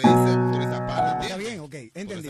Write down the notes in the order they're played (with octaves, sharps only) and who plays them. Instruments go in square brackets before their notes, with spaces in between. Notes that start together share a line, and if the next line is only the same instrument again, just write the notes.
[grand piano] B2 F#3 G#5
F#5